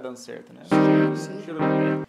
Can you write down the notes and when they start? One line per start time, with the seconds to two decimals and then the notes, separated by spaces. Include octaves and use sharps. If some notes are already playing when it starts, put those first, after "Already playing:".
0.71 D#3 G3 C4 D#4
1.59 D#3 G3 C4 D#4